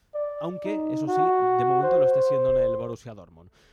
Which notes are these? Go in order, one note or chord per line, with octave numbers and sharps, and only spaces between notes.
D5
D#4
F#4
C5